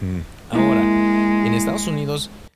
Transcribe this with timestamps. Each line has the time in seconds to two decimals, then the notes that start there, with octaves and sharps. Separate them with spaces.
0.53 G#3 A#3 E4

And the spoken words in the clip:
Ahora, en Estados Unidos